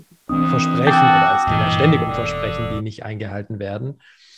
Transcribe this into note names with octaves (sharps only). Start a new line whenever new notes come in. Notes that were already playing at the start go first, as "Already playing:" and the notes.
F2 E3 C4 D4 D#6
F#4 G5 A5 D6 E6
G2 A#2 D#3 E3
E1 D3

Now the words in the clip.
Versprechen oder es geht ja ständig um Versprechen, die nicht eingehalten werden.